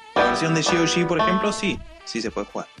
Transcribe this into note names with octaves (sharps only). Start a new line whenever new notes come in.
G3 B3 E4 G4
G3 B3
A3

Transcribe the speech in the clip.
la versión de GOG, por ejemplo, sí, sí se puede jugar.